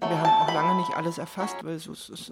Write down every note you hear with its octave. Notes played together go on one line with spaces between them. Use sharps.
F#3 A3
A5
B5
F#3 C#4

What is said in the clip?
Wir haben auch lange nicht alles erfasst, weil es ist.